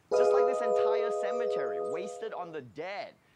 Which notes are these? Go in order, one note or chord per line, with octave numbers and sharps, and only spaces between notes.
G#4 B4 D#5 F5 D#6